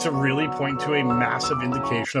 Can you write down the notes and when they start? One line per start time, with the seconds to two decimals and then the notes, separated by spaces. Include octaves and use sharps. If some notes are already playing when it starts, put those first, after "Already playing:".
Already playing: D3 F#3 B3 F#4
0.14 C#6
0.41 E6
0.69 D3 F#3 B3 F#4 E6
1.10 E6
1.43 E6
1.52 C#3 F#3 C#4 E4 D6
1.72 E6
1.83 C#6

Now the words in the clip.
to really point to a massive indication